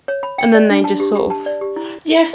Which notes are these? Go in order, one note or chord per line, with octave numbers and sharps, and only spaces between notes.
C#5
B5
G5
D5
D4
A5
G4
G4
A5
D5
G4
E4